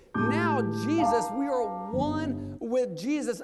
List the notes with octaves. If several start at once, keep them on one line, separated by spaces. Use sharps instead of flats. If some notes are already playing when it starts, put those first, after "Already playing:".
A2 G#3 G4 A5 D6 G6
F5 A5 A#5 D6
G1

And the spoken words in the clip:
now Jesus, we are one with Jesus.